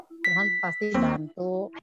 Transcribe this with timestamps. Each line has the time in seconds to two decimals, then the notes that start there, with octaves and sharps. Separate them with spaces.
0.25 B6
0.94 D#2 C4